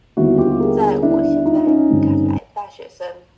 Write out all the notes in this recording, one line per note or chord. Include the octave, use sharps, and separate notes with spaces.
D#2 D3 G3 B3 E4 F#4
F4 G4
G#4 A#4
D4 E4
D#4 F4
C#4 D#4
G2 D3 G3 C4